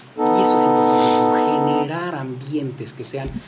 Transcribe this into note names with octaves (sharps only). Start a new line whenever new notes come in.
B3 D#4 A4